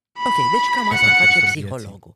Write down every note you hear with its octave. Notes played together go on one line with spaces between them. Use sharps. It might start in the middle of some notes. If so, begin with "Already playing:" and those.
B5
F#5 C#7